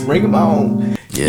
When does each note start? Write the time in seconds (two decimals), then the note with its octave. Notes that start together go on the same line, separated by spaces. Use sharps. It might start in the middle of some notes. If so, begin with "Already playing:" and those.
Already playing: C3
0.12 G#2
0.20 A#2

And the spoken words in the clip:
Bring them on. Yeah.